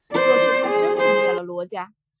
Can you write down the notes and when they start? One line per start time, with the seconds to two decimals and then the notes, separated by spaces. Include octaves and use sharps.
0.12 C5 D5
0.66 G#4
0.98 G#4 C5